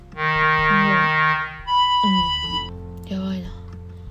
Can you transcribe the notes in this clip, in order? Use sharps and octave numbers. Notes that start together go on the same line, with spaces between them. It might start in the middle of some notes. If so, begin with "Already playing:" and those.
D#3
B5